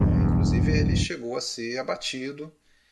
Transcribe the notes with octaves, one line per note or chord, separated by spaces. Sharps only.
F#1 B1 E2 G2